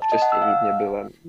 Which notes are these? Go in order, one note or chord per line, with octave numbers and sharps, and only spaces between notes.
A5
D#5
F#5
E6
F5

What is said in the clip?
wcześniej nim nie byłem.